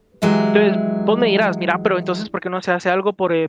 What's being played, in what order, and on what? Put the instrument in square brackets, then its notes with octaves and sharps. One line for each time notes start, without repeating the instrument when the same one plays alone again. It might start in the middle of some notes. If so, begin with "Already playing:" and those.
[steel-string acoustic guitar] E3 F#3 G#3 G4 E5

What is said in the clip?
Entonces, vos me dirás, mira, pero entonces, ¿por qué no se hace algo por, eh,